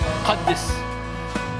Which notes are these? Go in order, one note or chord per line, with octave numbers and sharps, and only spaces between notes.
F#1 D#5
F5
F#5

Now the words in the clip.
قدس.